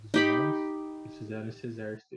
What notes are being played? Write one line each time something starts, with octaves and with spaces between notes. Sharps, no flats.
D#4 G4 B5